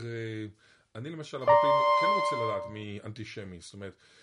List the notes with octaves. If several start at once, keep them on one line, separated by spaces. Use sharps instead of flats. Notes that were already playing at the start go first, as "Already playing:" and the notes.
D5 A#5 C6